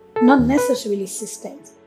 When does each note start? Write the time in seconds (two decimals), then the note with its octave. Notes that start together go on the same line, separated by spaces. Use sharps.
0.16 A4
0.39 D#2
0.57 B4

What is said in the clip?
not necessarily systems.